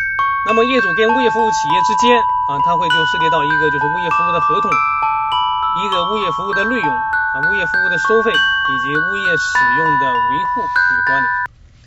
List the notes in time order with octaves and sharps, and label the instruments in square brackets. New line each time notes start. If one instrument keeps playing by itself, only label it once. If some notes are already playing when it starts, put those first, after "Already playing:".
Already playing: [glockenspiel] G6 C#7
C#6
C#6 E7
G6
A5
A5
B5
B5
B5
B5
F#6 F#7
B5
G6
A5
D6 E7
D6
E6 D7
A5
B5 F#7
E6
C#6 G7
C#6
G6
A5
F#6
F#6
G6
C#6
G6 F#7
C#6
F#6
F#6
B5 A6
B5
B5
B5
F#6 G6
B5 A6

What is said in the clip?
那么业主跟物业服务企业之间啊，它会就涉及到一个就是物业服务的合同，一个物业服务的内容啊，物业服务的收费以及物业使用的维护与管理。